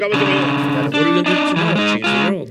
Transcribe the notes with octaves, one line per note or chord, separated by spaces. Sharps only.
C#3 D4
D4
D4 D#4
E3 F3
G#3 D#4
G#3 F4